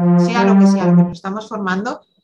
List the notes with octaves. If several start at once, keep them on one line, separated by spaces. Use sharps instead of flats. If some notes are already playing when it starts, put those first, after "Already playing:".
Already playing: F3
G3
F3